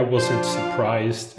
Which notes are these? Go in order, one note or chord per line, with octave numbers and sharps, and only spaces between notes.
F3 D4 F4 C5
F5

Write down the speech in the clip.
wasn't surprised